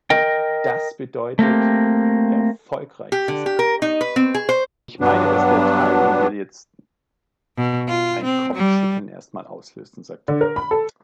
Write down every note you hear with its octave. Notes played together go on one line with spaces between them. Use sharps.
A#4 D#5 G5
A3 A#3 C4 G4
G4
D3
G4
A#4
D#4
B4
C4
G#4
C5
G2 F#3 B3 D4
B2
F4
C4
G3
D3
A#4
B5
A4